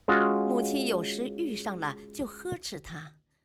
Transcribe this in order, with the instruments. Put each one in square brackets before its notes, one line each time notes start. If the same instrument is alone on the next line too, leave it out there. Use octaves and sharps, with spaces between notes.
[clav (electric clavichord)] G#3 C#4 F4 F#4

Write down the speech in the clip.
母亲有时遇上了，就呵斥他，